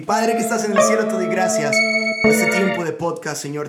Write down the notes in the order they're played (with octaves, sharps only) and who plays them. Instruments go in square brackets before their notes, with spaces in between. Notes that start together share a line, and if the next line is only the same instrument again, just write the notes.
[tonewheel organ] A3 [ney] F5
[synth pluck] C#5 D#5 D6 [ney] E5
[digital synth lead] C#7
[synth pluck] A3 [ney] B4 [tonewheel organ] D5 F5 A#5